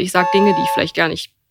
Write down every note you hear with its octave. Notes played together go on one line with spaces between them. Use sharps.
C#5 A5